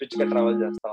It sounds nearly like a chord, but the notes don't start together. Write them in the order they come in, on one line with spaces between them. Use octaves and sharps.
F4 G#3 D#4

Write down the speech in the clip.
పిచ్చిగా ట్రావెల్ చేస్తా